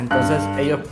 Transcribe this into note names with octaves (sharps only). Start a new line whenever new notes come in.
G2 F#6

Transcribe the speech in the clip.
entonces ellos